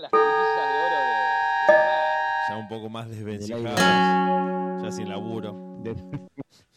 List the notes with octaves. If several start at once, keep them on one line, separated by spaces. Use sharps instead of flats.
A4 G5 G#5 A#5
D#5
F#3 C#4